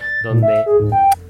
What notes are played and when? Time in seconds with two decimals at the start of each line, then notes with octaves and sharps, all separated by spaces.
0.01 A6
0.30 A#2
0.43 E5
0.66 G#4
0.80 G#2
0.92 G5